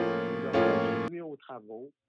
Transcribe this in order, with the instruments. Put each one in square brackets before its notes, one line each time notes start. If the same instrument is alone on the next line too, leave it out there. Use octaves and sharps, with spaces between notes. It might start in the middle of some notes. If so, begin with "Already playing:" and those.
Already playing: [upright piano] A2 F3 A#3 C#4 F4
A2 F3 A#3 C#4 F4